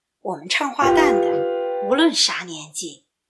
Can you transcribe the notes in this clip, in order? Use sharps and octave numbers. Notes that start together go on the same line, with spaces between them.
F4 G4 B4